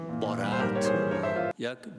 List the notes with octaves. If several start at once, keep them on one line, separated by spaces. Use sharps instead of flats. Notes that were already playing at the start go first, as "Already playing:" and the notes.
Already playing: E3
A#2
A#2
G3
C5
G#2 G4 A#4
G#2 C#5
G#4 C5
E3
G2 A#4 C#5
C5 E5
F4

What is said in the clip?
borat, jak